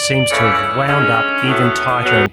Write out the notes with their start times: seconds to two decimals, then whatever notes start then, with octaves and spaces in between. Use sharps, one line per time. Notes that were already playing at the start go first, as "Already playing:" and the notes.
Already playing: D5
0.30 C#3 E3 A3 C#5
0.44 E4
0.87 D3 G#3 C#4
1.44 A2 F#3 A3 B3
2.02 B2 F#3 A3 B3